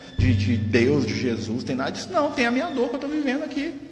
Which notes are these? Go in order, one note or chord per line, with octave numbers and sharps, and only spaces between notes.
G2 G#3